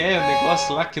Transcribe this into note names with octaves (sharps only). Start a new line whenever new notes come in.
C#5 G#5